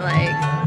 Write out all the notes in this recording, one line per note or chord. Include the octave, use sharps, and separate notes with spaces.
C#4 A4 C#6
A5
A3 F#5